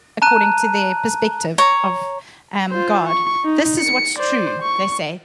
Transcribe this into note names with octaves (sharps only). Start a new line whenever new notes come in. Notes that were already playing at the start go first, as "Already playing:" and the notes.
A5 A#5 F#6 D#7
C#5 A#5
F4 C5
C#6
D#4
C#7
C5 D5
C#6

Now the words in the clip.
according to their perspective of um, God. This is what's true, they say.